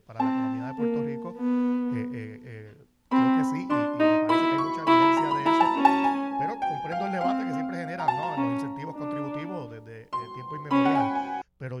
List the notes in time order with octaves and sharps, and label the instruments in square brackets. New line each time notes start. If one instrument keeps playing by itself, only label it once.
[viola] C4 [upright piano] A5
[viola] A#3
B3
[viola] C4 [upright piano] B5
[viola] D4 [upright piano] C6
[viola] D#4
[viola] E4 [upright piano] B5
[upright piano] C#6
[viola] E4 [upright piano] B5
[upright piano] A#5
A#5
B5
[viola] E4 [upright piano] A#5
[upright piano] A5
A#5
[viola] C#4
[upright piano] A5
G#5
G5
F5
[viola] C4 [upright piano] F5
[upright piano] A#5
A5
A#5
[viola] C#4 [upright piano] A#5
[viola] D4
[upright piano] C6
[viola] C#4 [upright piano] B5
[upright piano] F#5
G#5
G5
G#5